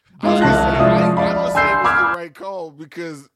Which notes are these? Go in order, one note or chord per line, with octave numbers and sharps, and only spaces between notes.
G#3 D#4 F4
C2 C#4 A5 F#6 A#6
F3 G#3 D5 E5 F5 D#6
D5 F5 B5
G#5 C6 E6 G6 C7
B5 D6 E6 F6 G#6